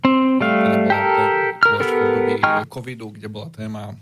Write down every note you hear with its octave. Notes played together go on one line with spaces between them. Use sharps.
C4
G3 A3 F5
G4 A4 A#4
A#4 F6
B3 G4 A4 A#4
G#3 D#4 G5 C#6 F6